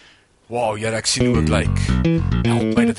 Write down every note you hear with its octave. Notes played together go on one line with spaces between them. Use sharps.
B2
D#2
F#1
B1
E3
F1
A#1
A#2
A2
A#3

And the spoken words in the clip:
Wow, Here, ek sien hoe ek lyk. Help my dat